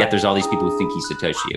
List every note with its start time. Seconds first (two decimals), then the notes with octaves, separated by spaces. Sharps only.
0.01 G5
0.24 G5
0.41 D4 E4 G#4 A#5 D#6
0.79 B5
1.04 F#6
1.35 A#5 B5 C#6 D#6 E6 G6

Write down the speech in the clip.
yet there's all these people who think he's Satoshi.